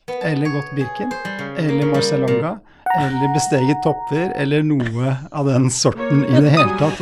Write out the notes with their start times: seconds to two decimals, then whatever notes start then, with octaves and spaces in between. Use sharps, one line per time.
0.08 B3
0.21 A5
0.45 C#5
0.81 G#4
1.11 C5
1.25 G3
1.39 C#3
1.69 A#3
1.81 C#3
1.94 G3
2.28 A#2
2.86 F#5 A#5
5.96 A#3 C#5
6.57 F#3 G3 G#5 D#6